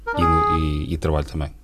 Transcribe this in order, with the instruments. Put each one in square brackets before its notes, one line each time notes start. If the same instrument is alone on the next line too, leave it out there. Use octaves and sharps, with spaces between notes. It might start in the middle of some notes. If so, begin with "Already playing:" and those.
[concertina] A#4
D4
G#4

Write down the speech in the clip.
e, e, e trabalho também.